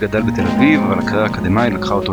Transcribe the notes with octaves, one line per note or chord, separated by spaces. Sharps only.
A#2
G#3 C4
F3
G#3 C4
A#2
F3
G#2
F#3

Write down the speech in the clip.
גדל בתל אביב, אבל הקריירה האקדמאית לקחה אותו